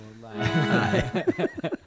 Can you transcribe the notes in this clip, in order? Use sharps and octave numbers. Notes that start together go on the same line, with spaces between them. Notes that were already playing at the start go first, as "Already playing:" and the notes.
G#3 E4 F#5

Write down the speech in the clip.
Nej. Nej.